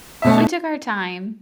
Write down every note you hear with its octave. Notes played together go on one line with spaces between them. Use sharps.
B2 A3 E5